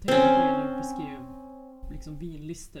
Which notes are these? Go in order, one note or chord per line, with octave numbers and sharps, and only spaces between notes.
C4 C#4